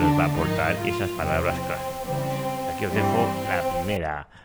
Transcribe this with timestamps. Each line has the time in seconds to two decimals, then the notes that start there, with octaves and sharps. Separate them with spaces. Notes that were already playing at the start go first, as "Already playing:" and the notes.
Already playing: D3 D4
0.34 G#2 D#3 F3 D#4
0.77 F3 F4
1.19 E2 C3 F3 C4
2.05 F#2 C#3 E3 G3 C4
2.88 G2 E3 G3 C4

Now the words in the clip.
nos va a aportar esas palabras clave. Pues aquí os dejo la primera